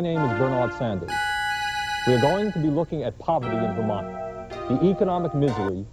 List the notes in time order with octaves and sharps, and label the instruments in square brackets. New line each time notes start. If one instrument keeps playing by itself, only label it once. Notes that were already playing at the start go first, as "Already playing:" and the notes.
[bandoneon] D4 [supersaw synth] F4 [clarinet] F5 [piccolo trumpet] A5
[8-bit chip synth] G#5 F#6 B6
[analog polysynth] F#3 A#3 E5 G5
F4 G4 D#5
D4 A#4 C5 F#5 A6